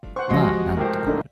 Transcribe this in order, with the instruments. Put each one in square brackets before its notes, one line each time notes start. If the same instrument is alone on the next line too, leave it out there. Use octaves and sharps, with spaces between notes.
[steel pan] C5 F#5 [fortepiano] C#6
[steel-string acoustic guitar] F3 G#3 G4 [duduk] F#4 [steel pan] D#5 C6
[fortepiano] C2 A2 C5 [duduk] A#4
[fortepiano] A3 A#3 [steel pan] D4 D#4 F4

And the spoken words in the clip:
まあなんとかなる。